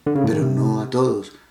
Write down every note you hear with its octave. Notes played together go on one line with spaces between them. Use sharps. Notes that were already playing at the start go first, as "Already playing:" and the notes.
D3
C#3
A2
D#3
C3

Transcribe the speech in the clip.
pero no a todos